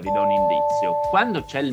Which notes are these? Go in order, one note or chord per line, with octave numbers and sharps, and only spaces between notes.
D5 A5